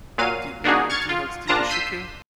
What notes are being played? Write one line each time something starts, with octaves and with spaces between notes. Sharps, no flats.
A#2 F#3 F5 D#7
A#3 D4 D#4 F#4 G#4
C#6 F6 G#6 A6 C#7
F4
A#1 D4 F4 A5 A#5 A#6
E6 G6 B6 C7 D#7